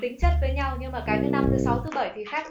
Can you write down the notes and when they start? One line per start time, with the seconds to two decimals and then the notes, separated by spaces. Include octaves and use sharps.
0.22 D2
1.08 C2
1.43 A1 G#2